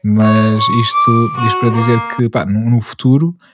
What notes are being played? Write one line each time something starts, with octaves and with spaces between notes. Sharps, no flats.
C#5
C#6
D6
F#4
A#3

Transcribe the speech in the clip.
Mas isto, isto para dizer que pá, no, no futuro